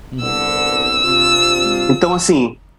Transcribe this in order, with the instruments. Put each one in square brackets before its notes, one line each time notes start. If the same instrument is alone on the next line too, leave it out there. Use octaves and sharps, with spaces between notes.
[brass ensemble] C2 D3 B3 [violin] E6
[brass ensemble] C3 D4 F4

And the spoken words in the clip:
Uhum. É. Então, assim,